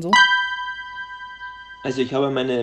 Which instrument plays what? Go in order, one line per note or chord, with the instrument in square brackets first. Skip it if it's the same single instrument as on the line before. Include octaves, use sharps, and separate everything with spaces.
[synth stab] B5 G6